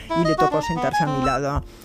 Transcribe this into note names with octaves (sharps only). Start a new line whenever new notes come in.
E4
D#5
F#4
D4
A#5
B3
G#5
C4
E6